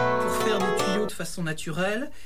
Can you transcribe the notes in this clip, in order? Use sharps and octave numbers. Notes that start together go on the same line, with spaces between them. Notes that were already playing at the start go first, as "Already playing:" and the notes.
Already playing: B2 F#3 A3 B4
A4
G#4
D4